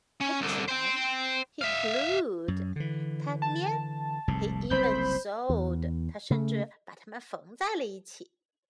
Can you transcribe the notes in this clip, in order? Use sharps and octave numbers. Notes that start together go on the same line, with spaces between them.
C#4
C2 D3
C5 G5
E5 F5
F#2
D3 E3
A5
F1 C2 G#2
F#1 C2 C4 C5 B5 G6
E2
C#3 A3